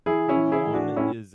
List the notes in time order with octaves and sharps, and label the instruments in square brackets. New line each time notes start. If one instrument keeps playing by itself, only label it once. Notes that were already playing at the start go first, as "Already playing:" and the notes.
[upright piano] E3 E4 G#4
C#4 E4
E3
E4 G#4
A2
D4 F#4
A2 C#4 E4